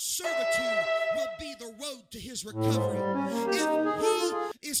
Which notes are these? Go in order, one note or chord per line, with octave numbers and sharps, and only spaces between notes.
E5
A2
G#2
G3
C#4
A#3
G4
D#4
G#4
A4
F4
G#4